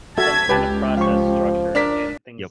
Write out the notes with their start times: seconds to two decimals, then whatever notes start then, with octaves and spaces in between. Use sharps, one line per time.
0.18 F#4 A4 E5 A5 G#6 B6
0.49 C#2 G4 B4 A5
0.97 F3 F5 C#6
1.75 D4 A#4 B6